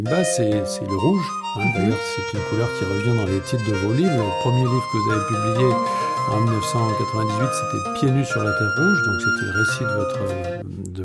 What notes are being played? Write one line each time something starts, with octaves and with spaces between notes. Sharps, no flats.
F3 D#5
G3
C6
A#5
C6
D#6
A#5
G5
F5
A#4
C3 A#4 C5
C3 C5
C5
C5
A#4
C5
F5
F3
D#3 A#5 C6
D#6
C6
D#3 D#6 F6
F3
G3 C6 D#6
A#3
G3
D#3
C3
C3
D#3 C6 D#6
D#3
C3
D#3
C3
F3
D#3 D#6 F6
A#3
F3
D#3 F6
D#6
F6
A#2
F6
G6
F6
C3
F6
D#6
C3
F3
F3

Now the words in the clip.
Imbas, c'est le rouge. Hein. Mhm. D'ailleurs, c'est une couleur qui revient dans les titres de vos livres. Le premier livre que vous avez publié en 1998, c'était Pieds nus sur la terre rouge. Donc, c'était le récit de votre de